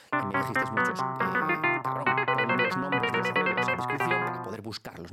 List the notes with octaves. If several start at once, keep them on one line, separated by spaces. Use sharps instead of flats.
C3 D4
C3 C#4
C3 C4
F#3 B3
C3
F#3 A#3
B3
D#3
F4
C3 F4
C3
C3 F#4
G#4
C3 B4
B4
F#3 C5
B4
C5
F#3
B2 B4
A#4
F#3 A#4
B4
F#3 B4
C5
B2 B4
C5
B2
G#4
B2 G4
G#4
F3